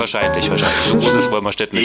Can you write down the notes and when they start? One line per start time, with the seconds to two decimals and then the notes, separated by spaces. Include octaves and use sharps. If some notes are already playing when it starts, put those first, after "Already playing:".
0.21 D#2 C#5
0.42 D#3 G#3
0.64 D#2
0.85 D#3 G#3
1.06 B2 B4